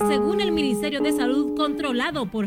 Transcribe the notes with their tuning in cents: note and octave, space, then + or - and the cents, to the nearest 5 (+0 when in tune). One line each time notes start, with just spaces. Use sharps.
G#3 -15 G#4 +0
D4 +0 G#4 +20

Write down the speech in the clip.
según el Ministerio de Salud controlado por